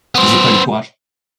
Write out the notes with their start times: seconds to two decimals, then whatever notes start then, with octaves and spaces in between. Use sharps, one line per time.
0.15 B3 C5